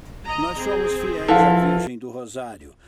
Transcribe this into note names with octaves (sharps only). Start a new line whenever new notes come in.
D#5 A#5
C4 G#4
E3 F3 F4 A4